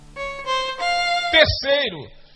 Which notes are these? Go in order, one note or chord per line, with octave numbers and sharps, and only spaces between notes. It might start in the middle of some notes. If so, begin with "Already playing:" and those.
C#5
C5
F5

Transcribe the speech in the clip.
Terceiro,